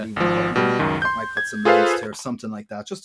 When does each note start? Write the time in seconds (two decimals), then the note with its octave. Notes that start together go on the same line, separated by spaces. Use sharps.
0.16 G#1 F3
0.56 B2 G3
0.79 C#2 F#2 D#3
1.02 C6 G6
1.37 G#6
1.65 F4 G#4 A4 B4 C5 F5